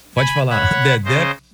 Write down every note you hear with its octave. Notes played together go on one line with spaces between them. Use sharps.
G#5 B5
C#5 F#5 B5
C#3 C5 D#5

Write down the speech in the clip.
Pode falar. Dedé,